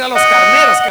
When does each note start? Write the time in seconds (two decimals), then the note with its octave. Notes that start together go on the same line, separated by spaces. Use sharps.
0.15 D#5 F#5